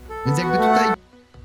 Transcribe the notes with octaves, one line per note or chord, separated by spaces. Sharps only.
A4
B3
F#4 F#5
A3 F#5
A4